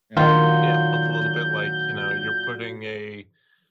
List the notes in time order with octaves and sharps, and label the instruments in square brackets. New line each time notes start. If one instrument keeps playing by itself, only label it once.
[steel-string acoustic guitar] A#2 F#3 F#4 [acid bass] D#3 [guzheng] F4 [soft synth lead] G6